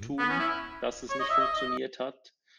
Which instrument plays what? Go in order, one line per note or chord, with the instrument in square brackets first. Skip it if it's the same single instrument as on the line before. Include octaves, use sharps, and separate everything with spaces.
[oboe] B3
C#4
E4
C#5
D#5
E5
D#5
D#5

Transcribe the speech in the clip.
tun, dass es nicht funktioniert hat,